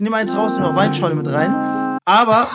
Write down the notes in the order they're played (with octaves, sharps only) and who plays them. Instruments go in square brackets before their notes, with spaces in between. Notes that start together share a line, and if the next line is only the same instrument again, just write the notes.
[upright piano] F3 [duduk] C4
[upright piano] A#3
D3
D3
F3
A#3
[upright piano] G#3 [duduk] C4
[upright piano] D#4
G#4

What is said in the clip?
nehme eins raus und noch Weinschorle mit rein. Aber